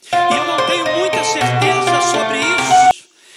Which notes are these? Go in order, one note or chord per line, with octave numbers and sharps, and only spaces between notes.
F4
D4
C5
D#4
A4
B2
G4
F4
A3
A#4
C3
F#5